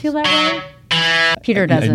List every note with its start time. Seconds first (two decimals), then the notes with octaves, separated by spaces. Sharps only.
0.26 F#3
0.92 E3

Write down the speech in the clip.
feel that way? Peter doesn't.